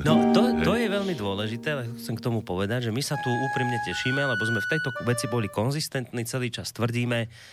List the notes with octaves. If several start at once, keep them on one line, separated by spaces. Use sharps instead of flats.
A#3 C4 D#4 F#4 G4
G#5
F#6
D5